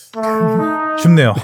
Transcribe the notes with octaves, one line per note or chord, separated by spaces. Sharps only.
A3
D#4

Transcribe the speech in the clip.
쉽네요.